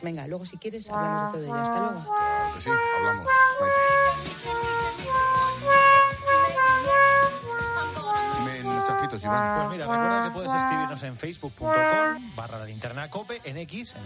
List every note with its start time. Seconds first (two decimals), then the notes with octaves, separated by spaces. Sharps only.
0.87 G#3
1.47 A#3
2.07 G#4
2.67 A#4
3.26 C5
3.56 C#5
4.46 A#4
5.06 C5
5.65 C#5
6.25 C#5
6.55 C5
6.85 C#5
7.45 A#4
8.04 G#4
8.64 G4
9.24 G#3
9.84 A#3
10.44 C4
11.63 D#4